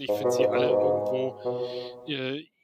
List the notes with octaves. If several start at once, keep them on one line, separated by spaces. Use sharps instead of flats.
G#2
B2
G#2
B2
G#2
B2